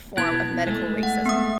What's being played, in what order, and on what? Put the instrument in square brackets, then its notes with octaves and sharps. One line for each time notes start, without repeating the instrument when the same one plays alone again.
[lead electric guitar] B2 B3 [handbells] E4 G#6
[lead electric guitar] G#3 A3
[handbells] F#5
B3 D#6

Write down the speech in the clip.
form of medical racism.